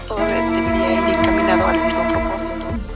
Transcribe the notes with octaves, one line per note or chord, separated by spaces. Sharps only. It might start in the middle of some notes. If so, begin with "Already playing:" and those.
A#3 E4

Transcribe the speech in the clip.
todo debería ir encaminado al mismo propósito,